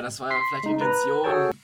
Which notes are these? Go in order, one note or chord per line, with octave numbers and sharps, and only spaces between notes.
C6 B6 C7
G#3 D#4
B4 A#5
F#4 G#4 A4 C#5 G5 A5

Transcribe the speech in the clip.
das war vielleicht die Intention